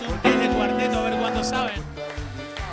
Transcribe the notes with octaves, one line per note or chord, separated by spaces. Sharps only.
A2 B3 C4 F#4 C5 E5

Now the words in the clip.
un test de cuarteto a ver cuántos saben.